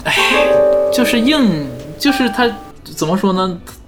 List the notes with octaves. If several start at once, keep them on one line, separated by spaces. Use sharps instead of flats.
G4 A4 C5 C#6
C4 D#4 G#4 A4 C#5 D5
D#4
G5 D6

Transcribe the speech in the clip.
哎，就是硬，就是他怎么说呢？